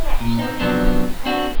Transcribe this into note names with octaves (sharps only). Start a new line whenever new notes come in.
A#2
C4 D#4
C3 F3 F#3 B3 C4 D4
C4 D4 F#4